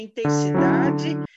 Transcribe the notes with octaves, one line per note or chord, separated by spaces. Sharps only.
D3
F#3 C#4 E4
D3